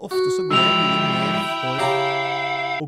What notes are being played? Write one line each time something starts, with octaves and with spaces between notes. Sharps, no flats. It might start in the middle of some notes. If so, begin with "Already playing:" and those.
F#4
F3 G#3 E4 G5 E6 F7
C#3 G4 F5 A#5